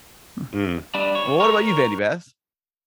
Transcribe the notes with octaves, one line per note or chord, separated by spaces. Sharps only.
G3 D4
C#5
A#4 C#5